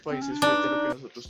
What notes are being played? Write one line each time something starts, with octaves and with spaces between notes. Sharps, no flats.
C4
C#4
D4
D4 D#4